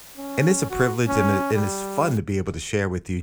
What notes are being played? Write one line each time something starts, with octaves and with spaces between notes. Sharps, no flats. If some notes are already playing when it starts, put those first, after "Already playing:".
C#4
F#4
C#4
G3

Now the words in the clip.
and it's a privilege and, and it's fun to be able to share with you